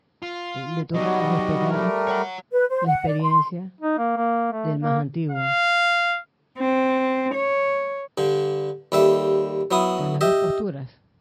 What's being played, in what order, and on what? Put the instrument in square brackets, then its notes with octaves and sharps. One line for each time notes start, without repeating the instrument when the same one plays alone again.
[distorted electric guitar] F4
[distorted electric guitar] F#3 D#4 [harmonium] G3 F#4 D#5
[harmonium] G3 A3 A#4
[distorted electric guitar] C#5 F#5
[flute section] B4
C5
F#5
D5
C6
[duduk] D#4
A#3
A#3
A3
A#3
[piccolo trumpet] F5
[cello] C4
C#5
[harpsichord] G2 D3
D#2 G3 A4 E5
F#3 B3 E4 D#6
G4 D#5 E5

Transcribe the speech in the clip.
le toca respetar la experiencia del más antiguo. Están las dos posturas.